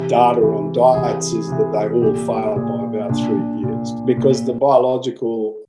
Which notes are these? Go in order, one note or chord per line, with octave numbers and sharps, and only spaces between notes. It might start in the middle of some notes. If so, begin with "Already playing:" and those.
Already playing: C3 E3
C3 E3
C3 E3 G#4
C3 E3
A#2 G4
G4
A#2 G#4
A#2 D4
A#2
A#2